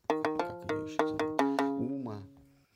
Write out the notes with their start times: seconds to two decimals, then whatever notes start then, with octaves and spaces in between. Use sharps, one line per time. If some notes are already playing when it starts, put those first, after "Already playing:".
0.10 D#3
0.25 D#3
0.39 F3
0.69 D#3
0.99 D#3
1.19 D#3
1.39 C#3
1.59 C#3